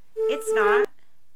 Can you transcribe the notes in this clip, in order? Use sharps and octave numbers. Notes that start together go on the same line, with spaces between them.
A4
A4
G#4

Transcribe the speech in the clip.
it's not.